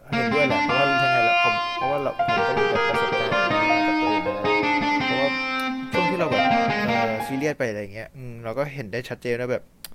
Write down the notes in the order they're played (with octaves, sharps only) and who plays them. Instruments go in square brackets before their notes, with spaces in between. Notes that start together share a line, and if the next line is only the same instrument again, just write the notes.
[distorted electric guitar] A#3
C4
D4
[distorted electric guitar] F4 [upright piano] D6
[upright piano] C6
G5
F5
[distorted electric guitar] F4
[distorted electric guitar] G4 [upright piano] A#4
[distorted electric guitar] G4 [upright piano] G#4
[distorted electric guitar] G#4 [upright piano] A#4
[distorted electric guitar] G4 [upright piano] A#4
[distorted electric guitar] G4 [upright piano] C5
[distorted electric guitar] F4 [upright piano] D5
[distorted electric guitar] D#4 [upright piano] D#5
[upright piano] F5
G#5
C5
[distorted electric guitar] D#4 [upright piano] G#4
[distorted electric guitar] D4
D4
C4
[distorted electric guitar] D4 [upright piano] C5
[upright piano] D#5
[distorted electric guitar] C4
[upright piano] F5
G5
[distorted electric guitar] A#3
[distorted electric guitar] G#3 [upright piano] G#5
[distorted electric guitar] A#3
[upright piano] G5
G#5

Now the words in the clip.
เห็นด้วยแหละ เพราะว่ายังไงละผม เพราะว่าเราผมก็มีแบบประสบการณ์อย่างนี้มากับตัวเองนั่นแหละเพราะว่าช่วงที่เราแบบเออซีเรียสไปอะไรอย่างเงี้ยอืมเราก็เห็นได้ชัดเจนว่าแบบ